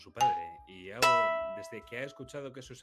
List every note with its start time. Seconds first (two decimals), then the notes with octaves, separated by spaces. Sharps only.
0.21 G#5
1.02 E5 B5